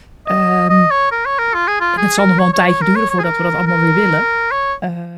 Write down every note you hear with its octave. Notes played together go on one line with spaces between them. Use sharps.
D#5
D#5
C#5
A#4
C#5
A#4
F4
G#4
F4
G#4
A#4
C#5
C#5
C#5
A#4
C#5
C#5
G#4
A#4
A#4
C#5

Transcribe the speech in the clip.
Um, en het zal nog wel een tijdje duren voordat we dat allemaal weer willen. Uh,